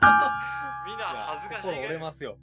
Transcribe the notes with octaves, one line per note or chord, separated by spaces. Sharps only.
G#5 D6 F6 G6